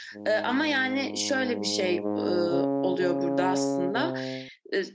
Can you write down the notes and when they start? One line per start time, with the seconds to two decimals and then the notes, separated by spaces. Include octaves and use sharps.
0.14 G#2
2.03 G#2
2.50 C#3
2.98 C#3
3.92 C3